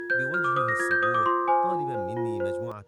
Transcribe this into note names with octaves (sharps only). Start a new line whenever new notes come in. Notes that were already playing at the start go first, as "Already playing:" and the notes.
Already playing: F4 G#6
C5 G6
F4 F6
D6
C5 D#6
A#6
F4 G#6
G6
C5 D#6
D6
F4 C6
C5 G#5
F4
C5
F4
C5